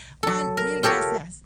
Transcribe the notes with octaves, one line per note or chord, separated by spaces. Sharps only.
F#3 A4
A#4
F4 G4 A4 A#4 C#5